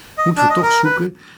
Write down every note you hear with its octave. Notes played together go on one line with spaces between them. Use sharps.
D#5
D4
D#5
A#4
B4